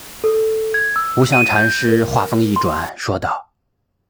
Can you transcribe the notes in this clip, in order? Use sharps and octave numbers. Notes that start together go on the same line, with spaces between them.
A4
G#6
E6
D#7
G6
A#4
C6